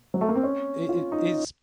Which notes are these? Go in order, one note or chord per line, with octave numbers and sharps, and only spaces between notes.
F#3
A3
A#3
C4
C#4
F4
D#4